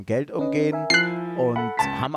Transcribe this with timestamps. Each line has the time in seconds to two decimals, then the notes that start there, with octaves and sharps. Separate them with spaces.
0.39 C#4 B4 D#5
0.72 A#4 E5 G#5
0.90 F3 E4 F#6 C7
1.56 A4 F#5 B5
1.77 C#2 A5 B6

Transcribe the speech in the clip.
dem Geld umgehen und haben